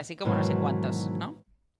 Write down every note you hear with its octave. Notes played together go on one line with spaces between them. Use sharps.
G#2 B2 D#3 E3 F#3